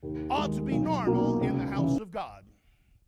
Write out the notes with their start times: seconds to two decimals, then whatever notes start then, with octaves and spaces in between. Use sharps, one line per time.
0.03 D#2
0.37 D#3 G#3
0.72 B1
1.06 B2 A#3
1.41 C#2
1.75 C#3 E3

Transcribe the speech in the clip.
ought to be normal in the house of God.